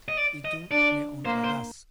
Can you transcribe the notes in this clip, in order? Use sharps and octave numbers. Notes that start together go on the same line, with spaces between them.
D#5
D5
D#5
D4 D5
A#3 C5
C5